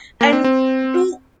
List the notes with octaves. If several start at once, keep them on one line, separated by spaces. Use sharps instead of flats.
A#3
C4
C4